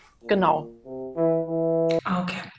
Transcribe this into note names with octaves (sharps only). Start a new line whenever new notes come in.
A#2
C3
E3
E3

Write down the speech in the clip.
Genau. Okay,